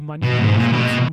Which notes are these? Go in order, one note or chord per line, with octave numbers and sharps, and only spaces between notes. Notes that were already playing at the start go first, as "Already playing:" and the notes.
B2
G#2
A#2
B2